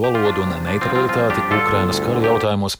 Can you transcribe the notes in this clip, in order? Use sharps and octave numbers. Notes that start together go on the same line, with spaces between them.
G4
F4
C4 D4
C3
F3 D4
C4 F4
C2
C4 F4
F3 C4 F4
G2 D4 G4
D3 F4 A4
G1
D2
D3
G4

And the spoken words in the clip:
valodu un neutralitāti Ukrainas kara jautājumos,